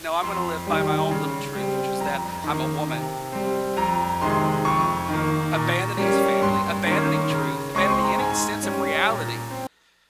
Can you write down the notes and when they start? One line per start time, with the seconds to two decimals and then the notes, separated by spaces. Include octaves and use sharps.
0.23 F2 C6
0.67 D#3 G3
1.11 C#3
1.55 G3 C4
2.00 F2 A#5
2.44 D#3 A#3
2.88 C3
3.32 G3 C4
3.77 F2 A#5
4.21 C3 D#3 G#3 C6
4.65 F2 C#6
5.09 D#3 A#3
5.53 A#2
5.97 G3 A#3 C#4
6.42 G2 C6
6.86 D#3 A#3 C#4
7.30 C#3
7.75 G#3 C4 C#6
7.91 C6
8.04 A#5
8.19 G#2 G#5
8.63 G3 C#4
9.08 A#2
9.51 C4